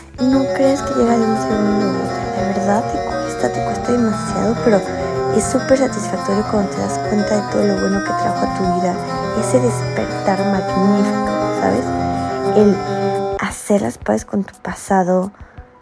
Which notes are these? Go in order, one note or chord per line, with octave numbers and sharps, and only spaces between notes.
C#4
F#3
F#3
C#4
A3
A3
C3
C4
C3
D#3
C3
C4
A#2
F#3
A#2
F#3
A#2
A#2
A#2
F#3
D#4
A#3
F#3
A#3
G2
A3
A3
E3
G2
E3
D#3
F#3
F2
C3
C3
F2
A3
D#4
A3
F3
F3
C4
B3
F2
C#3
B3
C#3
F#3
D#4
B3
D#3
D#4
D#4
D#4
F4
F3
C4
F3
F4
F3
E2
C4
G3
B2
B2
E2
D4
D#3
B3
D4
G3
G3
C4
G#3
C4
C4
D#3
G#3
C3
F2
F2
F2
F2
C3
G3
G3
D3
G3
G3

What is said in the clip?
no creas que llega de un segundo a otro. De verdad te cuesta, te cuesta demasiado, pero es súper satisfactorio cuando te das cuenta de todo lo bueno que trajo a tu vida. Ese despertar magnífico, ¿sabes? El hacer las paces con tu pasado,